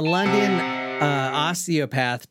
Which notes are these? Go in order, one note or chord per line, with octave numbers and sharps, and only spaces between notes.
A5
C3 D#5 F#5 E6 C#7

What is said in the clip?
London uh, osteopath